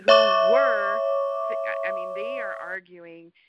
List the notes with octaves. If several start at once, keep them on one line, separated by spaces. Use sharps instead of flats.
C#5 E5 C#6 D6